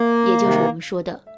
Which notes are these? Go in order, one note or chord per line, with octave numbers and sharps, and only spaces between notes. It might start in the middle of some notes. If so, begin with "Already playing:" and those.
Already playing: A#3
C3 D#3